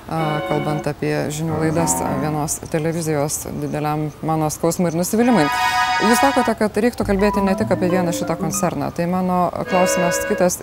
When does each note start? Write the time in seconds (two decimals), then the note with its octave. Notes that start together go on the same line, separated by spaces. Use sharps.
0.17 G#3 E4 F4 C#5 F#5
1.49 A#1 F#2 D#3 A3 E4
1.76 E2 C3 F3 E4 E6 B6
2.05 C2 F2 E5 C6
2.31 F5
5.16 F#5 A#5 B5 D#6 G#6 D#7
7.01 G#1
7.19 B5
7.34 G#3
7.47 E5
7.60 A#2
7.74 D#4
7.90 C5
8.04 D4
8.23 F5
8.40 G3
8.54 D#6
9.64 A3 D#4 B4 C#5 G#6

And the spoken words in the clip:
Kalbant apie žinių laidas vienos televizijos dideliam mano skausmui ir nusivylimui. Jūs sakote, kad reiktų kalbėti ne tik apie vieną šitą koncerną. Tai mano klausimas kitas